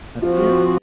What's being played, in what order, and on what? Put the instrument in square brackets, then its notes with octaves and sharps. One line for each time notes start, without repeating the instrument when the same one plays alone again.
[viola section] F3 C4 F#4 [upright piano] F4